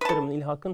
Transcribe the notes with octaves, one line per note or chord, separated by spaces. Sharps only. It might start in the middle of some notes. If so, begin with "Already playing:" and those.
A4 B4 A5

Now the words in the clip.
Kırım'ın ilhakını